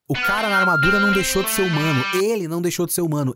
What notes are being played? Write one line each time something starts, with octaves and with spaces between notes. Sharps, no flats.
B3
F6
C4
F6
C4
C4
A3
G3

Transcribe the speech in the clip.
O cara na armadura não deixou de ser humano. Ele não deixou de ser humano.